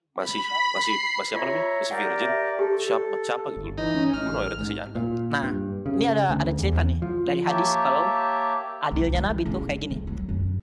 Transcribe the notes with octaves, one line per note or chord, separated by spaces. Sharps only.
B5
C7
F4 C#5 D5 E5 A#5
G4 A#4 D5 F#5
E5
G4 A4
G1
E3 D#4
C#4
A1 F6
G#2
A#2
G2
C#3
D2
E2
F3
A#3 G4 C#5 E5 G5 A5
C2
E3
C#3
G3
F2
F#3
F#2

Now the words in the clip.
masih masih masih apa namanya masih virgin siapa siapa gitu lupa cuman mayoritas sih janda Nah, ini ada ada cerita nih dari hadis kalau adilnya Nabi tuh kayak gini.